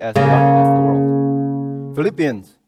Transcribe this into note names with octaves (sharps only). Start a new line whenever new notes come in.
C#3 A#3